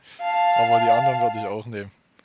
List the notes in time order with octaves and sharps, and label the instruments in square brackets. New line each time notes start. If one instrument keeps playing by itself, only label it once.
[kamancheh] F5 A5